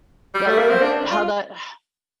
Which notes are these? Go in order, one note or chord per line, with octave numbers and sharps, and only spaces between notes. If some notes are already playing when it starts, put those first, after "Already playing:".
G3
A3
A#3
C4
D4
F4